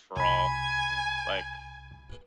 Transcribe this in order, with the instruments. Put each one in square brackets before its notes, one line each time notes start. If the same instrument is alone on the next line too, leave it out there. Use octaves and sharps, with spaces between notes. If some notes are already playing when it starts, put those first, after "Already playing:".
[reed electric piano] C2 B5 [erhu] G#5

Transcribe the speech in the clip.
for All. Mhm. Like, y-